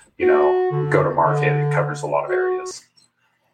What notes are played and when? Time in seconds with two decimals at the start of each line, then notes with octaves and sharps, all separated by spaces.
0.22 F#4
0.71 D3
1.24 D3
2.29 F#4